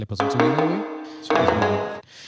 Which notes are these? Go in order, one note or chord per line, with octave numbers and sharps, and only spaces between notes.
C#3
D#3
D#3
D#3
E3
F#3
G#3